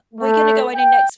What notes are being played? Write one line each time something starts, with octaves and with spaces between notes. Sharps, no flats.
A3
G5